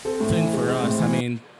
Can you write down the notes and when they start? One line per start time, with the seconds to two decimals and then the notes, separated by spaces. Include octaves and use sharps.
0.05 C4 A4
0.20 A2
0.36 E3
0.52 G#3
0.68 C4
0.83 A2
0.99 E3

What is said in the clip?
thing for us. I mean,